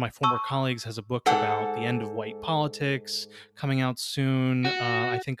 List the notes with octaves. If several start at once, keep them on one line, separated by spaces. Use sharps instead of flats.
A5 C#6 E6
G#2 A4 F#5
F#4